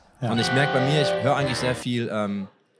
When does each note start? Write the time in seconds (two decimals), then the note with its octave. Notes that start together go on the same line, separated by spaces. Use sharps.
0.37 F3 G4 F#5
0.78 D5
1.42 D#2